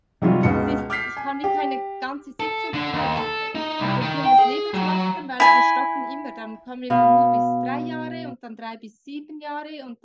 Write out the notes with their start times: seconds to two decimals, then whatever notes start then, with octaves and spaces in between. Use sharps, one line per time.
0.22 C3 D#3 F#3 G3 F4 G4
0.43 C#2 B2 G#3 C#7
0.90 D6 F6 G6 B6 C7
1.17 G#5
1.44 G4
2.40 A4
2.74 D3
2.94 D#2
3.17 A4
3.55 D#4
3.80 C2
4.01 D#3
4.24 G5
4.39 G#4
4.74 F#3
5.40 E4 G#5
6.90 B2 F5